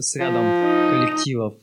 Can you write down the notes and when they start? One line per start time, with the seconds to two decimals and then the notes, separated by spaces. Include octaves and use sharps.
0.20 F3
0.63 D#4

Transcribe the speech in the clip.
с рядом коллективов,